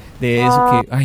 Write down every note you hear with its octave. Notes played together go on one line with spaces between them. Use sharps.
B3